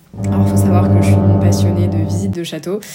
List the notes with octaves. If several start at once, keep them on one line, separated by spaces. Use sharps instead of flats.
G#1 G2